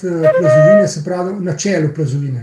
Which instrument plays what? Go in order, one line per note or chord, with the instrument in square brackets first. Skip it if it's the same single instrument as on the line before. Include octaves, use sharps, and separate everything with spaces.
[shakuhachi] D#5
C5
D#5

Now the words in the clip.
uh, plazovine, se pravi na čelu plazovine.